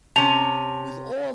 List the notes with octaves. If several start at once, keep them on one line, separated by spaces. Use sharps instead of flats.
C3 C#4 A5 F7